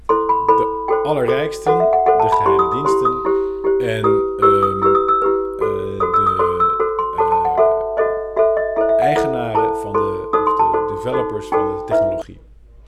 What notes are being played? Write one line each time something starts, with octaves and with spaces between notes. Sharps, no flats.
E4 A4 C5 C6
B5
E4 A4 C5 B5
F#4 A4 C5 G5
F#4 A4 C5
F#4 A4 C5 F#5
E5
F#5
F#4 A4 C5 F#5
A5
B5
E4 G4 C5 C6
D#6
D#6
E4 G4 C5 C6
D#6
E4 G4 C5
E4 G4 C5
E4 G4 B4 D#6
E4 G4 B4 E6
D#6
E4 G4 B4 E6
D#6
E6
E4 G4 B4
F#4 A4 C5
F#4 A4 C5 D#6
E6
D#6
F#4 A4 C5 C6
E6
F#4 A4 C5
C6
F#4 A4 C5 A5
A5
F#5
F#4 A4 C5 E5
F#4 A4 C5 D#5
F#4 A4 C5 E5
D#5
E4 A4 C5 E5
E5
F#5
E4 A4 C5
E4 A4 C5 A5
E4 A4 C5 C6
D#4 F#4 A4 C5 D#6
C6
A5
D#4 F#4 A4 C5
D#4 F#4 A4 C5
D#4 F#4 A4 C5 G5
E4 B4 E5